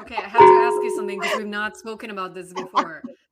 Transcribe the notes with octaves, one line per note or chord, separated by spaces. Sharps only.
F#4 G#4 A#5